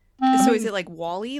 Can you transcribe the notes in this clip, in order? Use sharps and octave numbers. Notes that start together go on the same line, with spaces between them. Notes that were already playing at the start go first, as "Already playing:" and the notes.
C4